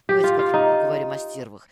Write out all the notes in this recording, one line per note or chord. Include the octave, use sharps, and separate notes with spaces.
G4
F4
F4
D#4